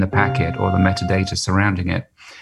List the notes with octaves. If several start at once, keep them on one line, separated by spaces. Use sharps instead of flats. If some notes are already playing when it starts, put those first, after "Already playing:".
C3 F5
F5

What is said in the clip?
the packet or the metadata surrounding it.